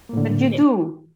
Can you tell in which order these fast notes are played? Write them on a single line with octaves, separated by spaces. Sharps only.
A#3 A2 D3